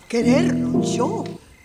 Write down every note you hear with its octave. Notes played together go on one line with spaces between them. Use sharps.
E1 E2 E3 A#3 D4
A2 E3 G3 A#3 F4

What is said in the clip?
¿Quererlo yo?